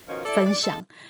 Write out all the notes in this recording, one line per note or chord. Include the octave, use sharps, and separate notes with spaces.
B2 D#3 F3 C#4 F4
E4 A4 D5
D5
G#3 A4